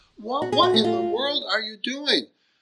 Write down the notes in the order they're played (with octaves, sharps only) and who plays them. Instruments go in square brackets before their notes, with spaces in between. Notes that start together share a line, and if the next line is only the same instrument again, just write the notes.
[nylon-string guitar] F#4
G#4
F#4
A3
F4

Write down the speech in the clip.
What, what in the world are you doing?